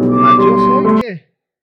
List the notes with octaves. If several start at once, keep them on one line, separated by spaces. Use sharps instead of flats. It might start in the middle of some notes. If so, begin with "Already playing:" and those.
Already playing: B1 A2 G3
D6
G3 C6
A3